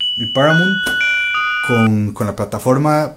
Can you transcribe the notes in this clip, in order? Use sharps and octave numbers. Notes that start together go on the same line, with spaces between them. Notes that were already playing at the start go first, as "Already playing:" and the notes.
F#7
F#6
D7
D#6